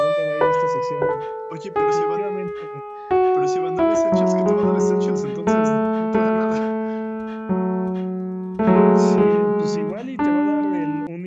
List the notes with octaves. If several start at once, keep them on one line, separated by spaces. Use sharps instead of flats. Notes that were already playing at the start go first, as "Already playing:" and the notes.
Already playing: D5
B4
B4
A4
G#4
F#4
E4
E4
F#3
G#3
F#3
G#3
A3
A3
F#3
A3
F#3
G#3
G#3
D4